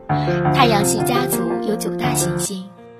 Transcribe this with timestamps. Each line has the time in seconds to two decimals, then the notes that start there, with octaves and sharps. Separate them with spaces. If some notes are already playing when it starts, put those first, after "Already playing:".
0.09 D2
0.27 F3
0.45 D2
0.62 F3
0.80 C3 F4
0.98 D2 F4
1.15 F3 G4
1.32 A#3
1.50 A#3 F4
1.68 F3
1.86 F3
2.03 D2
2.21 F3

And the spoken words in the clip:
太阳系家族有九大行星，